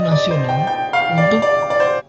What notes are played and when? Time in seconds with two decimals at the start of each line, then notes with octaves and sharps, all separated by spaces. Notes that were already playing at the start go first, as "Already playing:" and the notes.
Already playing: D5 D#5
0.12 D5
0.31 C5
0.49 G5
0.67 G5
0.93 F5
1.18 D5
1.42 D5
1.70 D5
1.80 C5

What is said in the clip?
nasional untuk